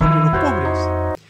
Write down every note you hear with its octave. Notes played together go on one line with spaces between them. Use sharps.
D#3 F3 E4
F2 F#4 C5 C#5
D#4